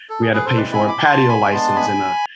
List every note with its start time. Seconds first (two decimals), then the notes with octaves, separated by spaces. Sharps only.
0.10 A4
0.22 G#4
0.33 G#4 B4
0.45 A4 C5
0.56 G#3 C4 E4 B4 D5
0.73 G#5 B5
0.88 B5 D6
1.04 A5 C6
1.28 G#5 B5
1.51 G#3 B3 D4 A5 C6
1.76 G#5 B5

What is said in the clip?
we had to pay for a patio license and a,